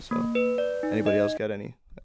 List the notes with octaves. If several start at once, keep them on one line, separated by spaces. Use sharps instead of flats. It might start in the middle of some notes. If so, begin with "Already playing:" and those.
A#3
B4
D5
D#4
D#5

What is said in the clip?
So, anybody else got any?